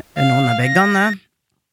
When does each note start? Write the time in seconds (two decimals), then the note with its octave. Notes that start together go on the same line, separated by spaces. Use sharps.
0.17 F5
0.63 A#6